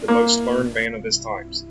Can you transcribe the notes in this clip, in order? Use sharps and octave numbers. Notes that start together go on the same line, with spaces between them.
A#3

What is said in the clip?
the most learned men of his times.